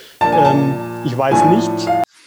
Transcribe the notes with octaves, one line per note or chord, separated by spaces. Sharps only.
A#2 F3 A#3 D4 A5
G#5
A5
A2 F3 A3 D4 G#5
F5